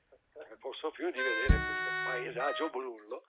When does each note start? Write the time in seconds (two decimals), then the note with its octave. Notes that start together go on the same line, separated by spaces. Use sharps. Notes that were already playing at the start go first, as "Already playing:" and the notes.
1.18 C5
1.49 D#3 F#4
2.39 D#5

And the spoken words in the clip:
Non posso più di vedere questo paesaggio brullo.